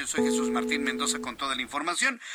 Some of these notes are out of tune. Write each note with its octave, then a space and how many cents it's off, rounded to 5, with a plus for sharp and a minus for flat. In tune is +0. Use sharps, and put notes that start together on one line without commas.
B3 -20 A4 -35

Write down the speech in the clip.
Yo soy Jesús Martín Mendoza con toda la información.